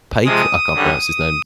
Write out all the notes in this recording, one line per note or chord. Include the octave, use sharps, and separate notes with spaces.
C3 F3 G#3 D#6
F#2 D3 G3